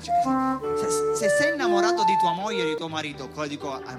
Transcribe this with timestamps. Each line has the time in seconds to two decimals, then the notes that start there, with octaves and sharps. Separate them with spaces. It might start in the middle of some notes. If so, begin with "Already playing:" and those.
0.08 F5
0.24 C4
0.61 A4
1.21 D5
1.59 F4
1.97 A5
2.47 A#4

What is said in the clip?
Cioè, se, se- se sei innamorato di tua moglie e di tuo marito, cosa dico al